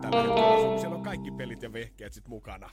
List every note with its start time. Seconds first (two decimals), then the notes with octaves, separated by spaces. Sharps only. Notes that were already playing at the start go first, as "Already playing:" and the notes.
Already playing: C2
0.12 A#3
0.37 A3